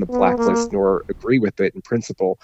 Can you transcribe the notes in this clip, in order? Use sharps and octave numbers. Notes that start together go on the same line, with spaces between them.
B3
A#3